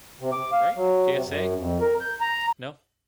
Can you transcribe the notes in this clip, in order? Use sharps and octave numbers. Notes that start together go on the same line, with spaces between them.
C3
D6
F5
F#3
C3
F#2
F2
A#4
G6
A#5